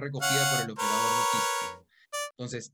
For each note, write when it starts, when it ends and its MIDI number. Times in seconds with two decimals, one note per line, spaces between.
0.22 0.61 61
0.22 0.61 77
0.22 0.61 78
0.79 1.75 70
0.79 1.75 71
0.79 1.75 73
2.13 2.25 74